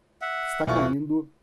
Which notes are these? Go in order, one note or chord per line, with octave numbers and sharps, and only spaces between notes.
E5 F#5
B1 E2 B2 A3 F4 C#6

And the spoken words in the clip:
que está caindo